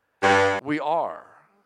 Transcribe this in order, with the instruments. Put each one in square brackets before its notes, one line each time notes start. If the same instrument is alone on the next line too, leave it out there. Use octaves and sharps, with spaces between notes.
[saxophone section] G2